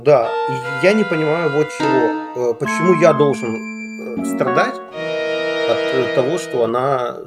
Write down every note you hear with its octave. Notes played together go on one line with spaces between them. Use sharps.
A#4 A5
B4 F5
D#4 A4
A3 A4 C6 G#6 C#7
D7
F#3 A#3 C#4 E5
F#4 C#5 C#6
E3 A#4 D#5